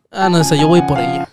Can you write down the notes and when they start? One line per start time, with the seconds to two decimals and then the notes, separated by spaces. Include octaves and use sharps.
0.22 F3 A5
0.40 C#3 G#5
0.59 F3 G#5
0.77 C#3 F#5
0.96 F3 F5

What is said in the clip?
Ah, no, esa, yo voy por ella.